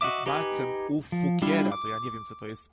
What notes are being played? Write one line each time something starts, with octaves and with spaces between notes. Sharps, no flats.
F#4 D#5 E5 D6
D#4 G4 B4 G#5
F3
G3 D4 E4 F4
D6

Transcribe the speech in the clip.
ze smalcem u Fukiera, to ja nie wiem co to jest